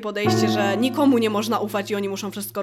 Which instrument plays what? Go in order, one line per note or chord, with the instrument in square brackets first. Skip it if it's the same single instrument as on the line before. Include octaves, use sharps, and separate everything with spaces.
[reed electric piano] A2 F4 F#4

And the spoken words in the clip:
podejście, że nikomu nie można ufać i oni muszą wszystko